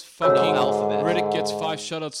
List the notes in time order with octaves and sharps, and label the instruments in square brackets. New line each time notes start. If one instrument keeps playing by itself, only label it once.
[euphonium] G#2 [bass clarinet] D3 [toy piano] F#4 C#5 E6